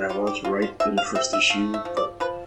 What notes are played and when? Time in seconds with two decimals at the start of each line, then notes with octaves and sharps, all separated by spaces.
0.09 G3 F4
0.27 G4
0.45 B2 F4
0.62 F4
0.80 B2 E5
0.98 F5
1.15 C4 E5
1.33 E5
1.50 A3 F5
1.74 E5
1.85 F3
1.97 D5
2.20 F3 B4